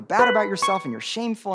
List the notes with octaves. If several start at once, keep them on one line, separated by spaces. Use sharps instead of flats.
B4
C#6